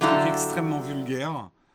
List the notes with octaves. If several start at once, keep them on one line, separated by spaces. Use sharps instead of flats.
D3 F#3 G3 E4 F4 A4